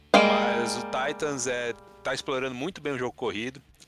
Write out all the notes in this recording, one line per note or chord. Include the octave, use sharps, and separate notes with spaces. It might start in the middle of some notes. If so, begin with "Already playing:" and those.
G3 G#3 A#3 F5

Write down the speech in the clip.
Mas o Titans é, tá explorando muito bem o jogo corrido.